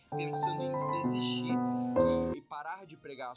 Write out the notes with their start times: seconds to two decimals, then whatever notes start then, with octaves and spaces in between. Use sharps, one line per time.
0.12 D3 G5
0.33 G5
0.43 A5
0.58 C4
0.74 B5
0.81 C6
0.89 B5
1.04 B2
1.49 B3
1.96 E2 C5